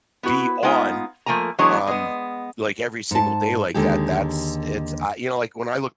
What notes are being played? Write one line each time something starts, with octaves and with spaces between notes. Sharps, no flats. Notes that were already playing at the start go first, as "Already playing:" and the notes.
B3 E4 F#4 B4
G#3 B3 D#4 F4
F3 A3 A#3 G#5 A#5
E3 F#3 G#3 B3 D4 C#5
G#3 B3
G#2 A5
D#2 D3 G#3 G4